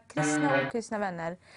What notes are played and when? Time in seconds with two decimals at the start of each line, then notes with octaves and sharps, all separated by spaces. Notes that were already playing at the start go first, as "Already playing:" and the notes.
0.17 D3
0.49 C3